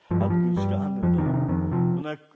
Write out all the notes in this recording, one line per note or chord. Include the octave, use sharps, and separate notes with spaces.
G2 F3
G3
F3
G2 G3
F2 F3
D#3
C3
D#3
F2 D#3
C3 F3